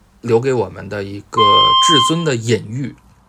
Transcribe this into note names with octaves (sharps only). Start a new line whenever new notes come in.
C6